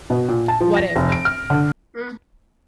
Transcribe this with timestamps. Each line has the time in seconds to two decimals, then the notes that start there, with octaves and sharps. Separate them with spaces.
0.10 B2
0.28 A#2
0.48 A5
0.61 F3
0.77 A#6
0.96 F1
1.12 D7
1.25 F6
1.50 D3